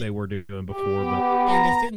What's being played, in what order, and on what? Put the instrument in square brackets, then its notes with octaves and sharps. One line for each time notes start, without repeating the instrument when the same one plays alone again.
[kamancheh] G4
[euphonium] B3
[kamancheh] A#5